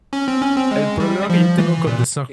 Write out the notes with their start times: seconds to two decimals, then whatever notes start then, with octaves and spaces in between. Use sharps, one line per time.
0.13 C#4
0.28 C4
0.42 C#4
0.56 C4
0.71 G#3
1.00 G3
1.30 F3
1.58 E3
1.87 A#2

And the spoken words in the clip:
El problema que yo tengo con The Song.